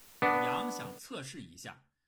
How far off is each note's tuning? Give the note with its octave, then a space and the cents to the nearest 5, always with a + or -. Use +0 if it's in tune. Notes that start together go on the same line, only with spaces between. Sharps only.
B3 +0 D4 +0